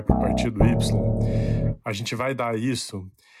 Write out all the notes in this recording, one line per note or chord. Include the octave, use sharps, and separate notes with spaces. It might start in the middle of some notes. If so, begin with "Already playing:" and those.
B1 A3
D#1 A2 D#3 F#3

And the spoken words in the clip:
para o partido Y? A gente vai dar isso?